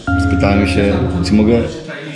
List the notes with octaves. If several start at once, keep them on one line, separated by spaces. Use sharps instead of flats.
E2 G2 C#4 F5 F6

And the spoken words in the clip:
Spytałem się, czy mogę